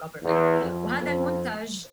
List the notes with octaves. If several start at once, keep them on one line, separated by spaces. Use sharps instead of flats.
E2
F2
F2